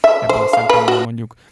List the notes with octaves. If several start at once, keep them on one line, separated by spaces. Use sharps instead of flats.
E5
C5
F5
B4
F#4